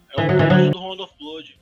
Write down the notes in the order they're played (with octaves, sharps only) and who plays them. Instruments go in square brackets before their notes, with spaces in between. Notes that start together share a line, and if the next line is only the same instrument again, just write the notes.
[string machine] D3 [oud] E3
[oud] F#3
E3
F#3